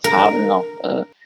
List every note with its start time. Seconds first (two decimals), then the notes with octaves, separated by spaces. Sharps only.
0.04 A#4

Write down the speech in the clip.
Farbe noch äh,